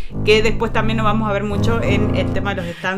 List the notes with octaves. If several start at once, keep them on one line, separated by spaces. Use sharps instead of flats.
G#1
C2
E2 G#2
A#1 F2